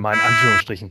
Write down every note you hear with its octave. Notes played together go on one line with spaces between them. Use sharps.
E4